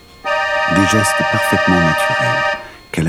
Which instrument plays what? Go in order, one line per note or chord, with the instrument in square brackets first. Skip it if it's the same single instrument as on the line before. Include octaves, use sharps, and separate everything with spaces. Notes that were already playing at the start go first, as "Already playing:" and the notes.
[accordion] D5 D#5 G5 A#5 D#6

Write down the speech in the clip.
Des gestes parfaitement naturels qu'elle